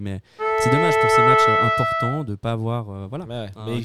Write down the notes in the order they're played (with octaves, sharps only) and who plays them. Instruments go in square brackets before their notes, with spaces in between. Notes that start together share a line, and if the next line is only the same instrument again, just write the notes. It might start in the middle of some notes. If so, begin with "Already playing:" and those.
[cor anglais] A4 [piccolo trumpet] E5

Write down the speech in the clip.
Mais c'est dommage pour ces matchs importants de ne pas avoir voilà, Ouais, un mais il